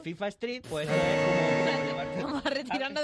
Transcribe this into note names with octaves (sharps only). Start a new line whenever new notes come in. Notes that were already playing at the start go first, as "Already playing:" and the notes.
D#3 B3 C#4 A4 C#5